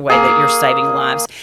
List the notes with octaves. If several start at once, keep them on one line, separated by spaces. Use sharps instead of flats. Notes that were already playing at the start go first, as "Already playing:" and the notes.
A#3 G#4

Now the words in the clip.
way that you're saving lives